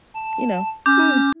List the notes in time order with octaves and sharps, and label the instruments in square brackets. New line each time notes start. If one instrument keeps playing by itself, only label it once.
[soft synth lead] A5
[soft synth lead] C#4 [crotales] D6 G6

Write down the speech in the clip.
you know mm.